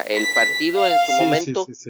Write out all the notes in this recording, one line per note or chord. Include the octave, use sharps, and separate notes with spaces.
B6
F5